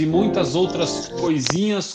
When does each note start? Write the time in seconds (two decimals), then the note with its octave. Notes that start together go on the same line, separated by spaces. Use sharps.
0.07 E2 C3 F3
0.58 A2 E3 G3 D4 F4
1.09 C3 F3 A#3